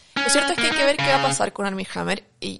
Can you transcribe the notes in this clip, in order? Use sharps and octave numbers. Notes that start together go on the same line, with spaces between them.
C#4
A#3
D#4
C#3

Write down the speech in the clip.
Lo cierto es que hay que ver qué va a pasar con Armie Hammer y